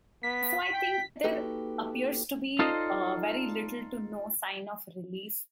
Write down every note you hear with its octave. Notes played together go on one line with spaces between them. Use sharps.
B3 B6
G5
A#3 D#4 F#4 G4 A4 B4
D#4 F4 A4 C5 D5 D#5